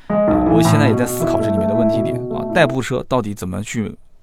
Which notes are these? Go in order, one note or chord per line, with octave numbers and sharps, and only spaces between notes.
G#3
B1
E3
A2
B2
B2
E4
A3
A3
E4
B2
B2
A3
E4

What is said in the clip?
啊，我现在也在思考这里面的问题点啊，代步车到底怎么去，